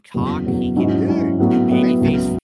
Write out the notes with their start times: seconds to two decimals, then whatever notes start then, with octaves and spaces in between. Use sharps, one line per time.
0.14 F#1 E2 B2 F#3
0.45 F#1 E2 B2 F#3
0.76 G#2 F#3 C#4 E4
1.08 G#2 F#3 C#4 E4
1.39 A2 F#3 B3
1.69 A2 F#3 B3
2.01 C#2 B2 F#3